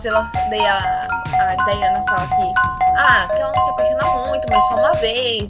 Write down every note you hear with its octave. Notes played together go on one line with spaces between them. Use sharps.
F6
A#5
F#5
A#5 F6
F#5
A#5 F6
F#5
C6 F#6
F#5
C6 F#6
F#5
C6 F#6
F#5
C6 F#6
D#5
F#5 C6
D#5
F#5 C6
D#5
F#5 C6
D#5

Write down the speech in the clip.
Se ela, daí a, a Diana fala que. Ah, que ela não se apaixona muito, mas só uma vez.